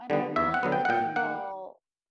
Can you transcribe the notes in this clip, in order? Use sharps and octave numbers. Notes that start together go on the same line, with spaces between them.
D3 G3 B3
E2 E5
F#5
D3 F#3 B3
G5
F#5
A#2 G5
A#3 F#5